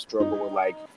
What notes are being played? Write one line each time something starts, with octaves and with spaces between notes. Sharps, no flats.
D#4